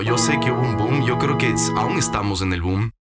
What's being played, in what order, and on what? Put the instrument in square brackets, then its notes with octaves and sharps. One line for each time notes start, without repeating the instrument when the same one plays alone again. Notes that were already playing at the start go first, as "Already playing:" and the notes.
[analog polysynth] A#2 E3 G#4 B5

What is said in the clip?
Yo sé que hubo un boom. Yo creo que aún estamos en el boom.